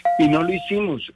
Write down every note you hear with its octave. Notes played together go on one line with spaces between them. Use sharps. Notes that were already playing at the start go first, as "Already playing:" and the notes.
F5